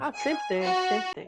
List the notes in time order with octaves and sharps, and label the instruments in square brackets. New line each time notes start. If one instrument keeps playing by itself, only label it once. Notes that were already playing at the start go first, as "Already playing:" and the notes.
[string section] G#5
F#4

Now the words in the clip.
Ah, sempre tem, sempre tem.